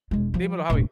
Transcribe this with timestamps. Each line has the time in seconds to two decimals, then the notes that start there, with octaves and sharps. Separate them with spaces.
0.11 E1 G#3
0.34 F3
0.70 E1 A2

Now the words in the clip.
Dímelo, Javi.